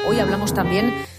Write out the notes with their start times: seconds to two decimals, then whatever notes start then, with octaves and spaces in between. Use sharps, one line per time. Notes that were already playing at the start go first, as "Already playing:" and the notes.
Already playing: G#4
0.09 E2 C3 D#3
0.27 F1
0.46 E2 C3 D#3
0.63 F#1 G4
0.81 C#3